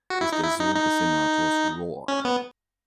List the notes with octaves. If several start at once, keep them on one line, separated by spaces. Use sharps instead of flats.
F#4
E4
D#4
E4
D#4
D#4
C#4
B3